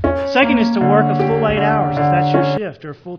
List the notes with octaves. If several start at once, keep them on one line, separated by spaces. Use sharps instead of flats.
C#4
A#3
D3
G4
D3
D3
C#4